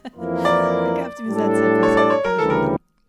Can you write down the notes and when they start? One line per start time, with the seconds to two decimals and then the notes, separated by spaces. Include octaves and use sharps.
0.17 F2 E3 A#3 E4 A#4
0.45 D5
1.27 A2 G3 D4 A4
1.83 C#5
1.97 D5
2.10 C#5
2.24 A#4
2.38 D2 C#3 E3 G3 A4
2.50 A#4